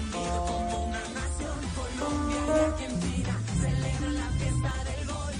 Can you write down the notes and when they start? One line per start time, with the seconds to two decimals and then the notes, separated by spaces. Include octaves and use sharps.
0.14 F3
2.01 D4
2.48 D#4
2.95 F3
3.16 A2 F#3
3.53 A1 G2 C#3 F3
4.00 D4
4.29 C2 G2 C#3
4.42 F1 B2 D#3 C4